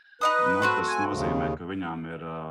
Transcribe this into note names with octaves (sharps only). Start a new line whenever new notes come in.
D#4 B4 D#5 D#6
A3 C4 F#4
G#5
D#2 C#3